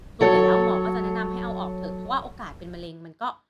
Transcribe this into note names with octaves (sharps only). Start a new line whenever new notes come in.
F#3 A4 C#5